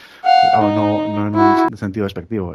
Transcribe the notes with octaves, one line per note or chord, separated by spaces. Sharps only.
F5 F#5
D#4
E4 F#4